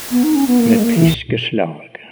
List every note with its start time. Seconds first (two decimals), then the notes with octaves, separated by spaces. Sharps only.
0.11 B3
0.24 D#4
0.35 C#4
0.47 B3
0.59 A#3
0.79 G#3
0.84 A#3
0.96 E3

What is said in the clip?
med piskeslag